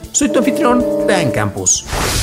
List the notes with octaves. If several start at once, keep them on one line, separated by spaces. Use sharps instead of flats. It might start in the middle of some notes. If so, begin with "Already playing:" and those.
D3 G#3 D#4 D5